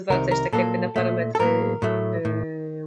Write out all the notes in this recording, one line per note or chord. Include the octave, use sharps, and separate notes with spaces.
C2 C3 D#3 A#4
A#4
A#2 F#3 A#3 A4
A#2 A3
A4
A2 F#3 A#3 A#4
A2 F#3 A3
A2